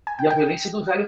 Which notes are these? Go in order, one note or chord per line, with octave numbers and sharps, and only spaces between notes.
G#5
G5
G5